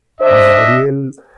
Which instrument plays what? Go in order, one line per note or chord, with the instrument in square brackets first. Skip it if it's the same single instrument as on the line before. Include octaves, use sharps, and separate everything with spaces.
[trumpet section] D4 D#5 E5 [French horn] C5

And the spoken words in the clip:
Juan Gabriel,